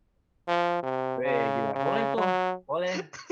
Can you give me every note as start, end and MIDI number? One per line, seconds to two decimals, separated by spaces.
0.47 0.81 53
0.82 1.19 48
1.25 1.75 49
1.75 2.15 49
2.18 2.54 54